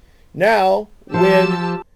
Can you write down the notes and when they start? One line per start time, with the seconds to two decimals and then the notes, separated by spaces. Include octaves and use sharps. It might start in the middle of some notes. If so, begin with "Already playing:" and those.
1.14 F3 G4 A5 E6